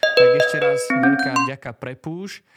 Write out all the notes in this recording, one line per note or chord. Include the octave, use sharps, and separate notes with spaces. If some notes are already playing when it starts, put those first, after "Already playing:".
D#5
B4
D#5
B4
C4
C#4
G6
C6